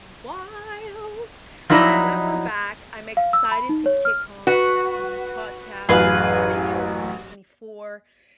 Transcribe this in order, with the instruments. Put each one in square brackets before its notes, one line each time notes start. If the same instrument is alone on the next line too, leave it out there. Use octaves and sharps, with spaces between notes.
[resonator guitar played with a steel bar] F3 F#3 D#4 E4 D5 D#5
[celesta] F5
E6
B5
D#4
C#5
F6
[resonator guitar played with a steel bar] F#4 [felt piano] B4
[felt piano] A1 F#2 [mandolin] G#4 B4 F5